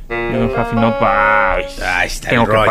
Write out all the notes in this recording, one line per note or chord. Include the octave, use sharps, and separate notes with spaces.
A#2
C3
A#3
C#4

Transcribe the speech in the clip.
You don't have enough. Ay, Ahí está Tengo el que rollo.